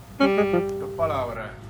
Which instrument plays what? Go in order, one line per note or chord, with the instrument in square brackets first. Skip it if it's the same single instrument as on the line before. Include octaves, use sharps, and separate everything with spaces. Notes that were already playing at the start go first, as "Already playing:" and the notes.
[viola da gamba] G3 [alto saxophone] C#4
[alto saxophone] G#3
F3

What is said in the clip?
Dos palabras,